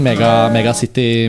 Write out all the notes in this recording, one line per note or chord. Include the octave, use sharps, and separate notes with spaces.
F3
D3
G#3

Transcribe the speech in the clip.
Mega, Mega City?